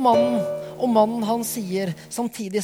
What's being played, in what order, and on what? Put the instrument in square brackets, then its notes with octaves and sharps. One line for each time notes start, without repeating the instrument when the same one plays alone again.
[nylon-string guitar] D#2 F#4 D5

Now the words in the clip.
mannen, og mannen han sier, samtidig